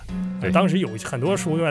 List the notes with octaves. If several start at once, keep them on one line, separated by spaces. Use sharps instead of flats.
B2 F#3 G#3 C4
F#3
C#5 D#5
A#2 F#3 A#3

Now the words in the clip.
呃对当时有很多书对吧？